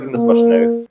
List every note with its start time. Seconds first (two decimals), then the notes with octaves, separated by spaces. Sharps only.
0.15 A#3